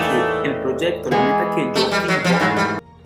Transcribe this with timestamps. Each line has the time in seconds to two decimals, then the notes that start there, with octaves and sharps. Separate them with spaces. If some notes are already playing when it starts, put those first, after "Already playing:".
Already playing: A2 E3 G3 A3 A#3 D#4
1.11 E3 G#3 B3
1.75 A3
1.91 G3
2.08 F#3
2.24 F3
2.32 G3
2.40 G#2 E3 F#3 A3
2.57 G3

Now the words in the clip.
que el proyecto, la meta que yo vivo,